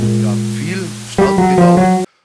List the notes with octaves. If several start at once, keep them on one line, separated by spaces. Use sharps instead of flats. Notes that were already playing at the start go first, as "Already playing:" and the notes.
Already playing: A#2 G#3
G3
F#3
F3
F#3